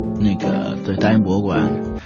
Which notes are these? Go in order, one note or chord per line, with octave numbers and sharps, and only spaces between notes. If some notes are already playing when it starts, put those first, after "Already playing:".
Already playing: A2 F3 G#3
D#3 G3 C4
D#3 G3 C4
A2 F#3 A#3 D#4 G#4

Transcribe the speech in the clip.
那个对大英博物馆，